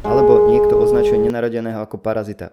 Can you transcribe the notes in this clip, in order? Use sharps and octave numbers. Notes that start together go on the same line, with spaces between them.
G#3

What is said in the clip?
Alebo niekto označuje nenarodeného ako parazita.